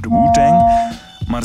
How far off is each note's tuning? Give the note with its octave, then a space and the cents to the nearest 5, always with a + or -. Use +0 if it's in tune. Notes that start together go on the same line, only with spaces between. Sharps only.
A#3 -20